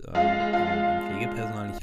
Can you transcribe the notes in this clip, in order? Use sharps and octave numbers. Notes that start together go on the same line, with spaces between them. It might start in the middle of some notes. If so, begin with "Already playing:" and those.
G#3 F4 F5
G#3
F4 F5
G#3